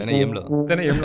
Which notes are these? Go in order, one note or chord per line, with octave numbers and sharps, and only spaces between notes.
C#3
D3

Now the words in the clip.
Den er hjemmelavet. den er hjemmelavet.